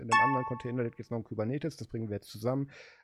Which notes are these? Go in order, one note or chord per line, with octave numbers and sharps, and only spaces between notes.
A5 C#6 E7